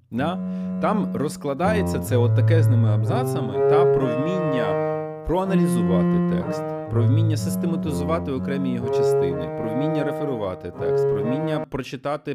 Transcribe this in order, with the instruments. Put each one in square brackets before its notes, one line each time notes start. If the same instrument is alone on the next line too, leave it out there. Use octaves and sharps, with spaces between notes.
[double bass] F#2
F2
A2
C3
C#3
D#3
F3
D#3
A2
F#2
F2
F#2
C#3
D#3
C#3
D#3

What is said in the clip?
Да? Там розкладається це от ними абзацами та про вміння проаналізувати текст, про вміння систематизувати окремі його частини, про вміння реферувати текст, про вміння прочитати